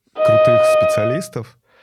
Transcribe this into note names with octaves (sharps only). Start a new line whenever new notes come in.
D#5